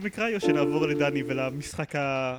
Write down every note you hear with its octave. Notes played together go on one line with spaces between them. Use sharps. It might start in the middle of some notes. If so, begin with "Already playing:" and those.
D4 F4 A4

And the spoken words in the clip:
מקראי, או שנעבור לדני ולמשחק